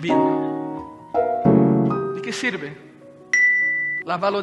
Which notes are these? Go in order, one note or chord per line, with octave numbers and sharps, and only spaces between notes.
D#3 C#4 F#4 D#5 G#5 A#5
A#4 B4 E5 F5
C#3 E3 F#3 G3 A3 A#3
G4 D#6
B6